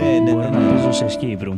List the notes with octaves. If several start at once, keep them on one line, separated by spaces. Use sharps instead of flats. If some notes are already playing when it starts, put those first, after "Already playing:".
Already playing: E4
A2 G3 C4 D4
E4
D4
E4
D4